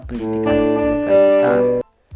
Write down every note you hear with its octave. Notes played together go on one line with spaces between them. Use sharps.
A2
D4
D4
G3
B2